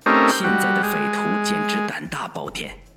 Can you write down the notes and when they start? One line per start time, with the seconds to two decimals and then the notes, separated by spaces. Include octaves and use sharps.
0.06 A3 C4 C#4 D#4 G4 A#4
0.44 G3 F#4
0.83 G#3